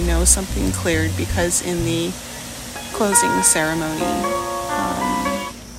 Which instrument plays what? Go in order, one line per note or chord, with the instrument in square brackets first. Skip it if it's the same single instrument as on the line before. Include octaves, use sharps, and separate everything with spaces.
[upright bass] B1
B3
A#1
F#2
F#2
F2
C#3
B2
[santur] G#5
A#4
G#5
F3
C#5
D4
B5
C#5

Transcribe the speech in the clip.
know something cleared because in the closing ceremony, um,